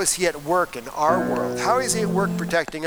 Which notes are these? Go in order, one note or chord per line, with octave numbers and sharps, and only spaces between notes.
B2 F#3 D#4 F4
F3 A3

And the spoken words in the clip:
is he at work in our world? How is he at work protecting